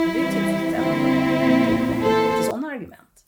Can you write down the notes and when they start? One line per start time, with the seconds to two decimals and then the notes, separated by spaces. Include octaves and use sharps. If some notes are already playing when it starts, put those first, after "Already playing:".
Already playing: E4
0.17 E3 G3 C4
0.79 D3 G3 A#3 C4 E4
1.41 A#2 F3 A#3
2.03 E3 A#3 A4 C5